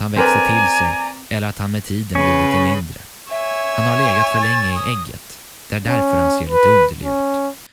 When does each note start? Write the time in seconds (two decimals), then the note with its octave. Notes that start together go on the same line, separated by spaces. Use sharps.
0.16 C4 A#4 B4 D5 G#5 A#5
2.15 C#3 C#4 B4
3.31 C#5 E5 G#5 E6
4.42 A6
4.76 D#6
5.85 C#4
6.49 B4
7.04 C#4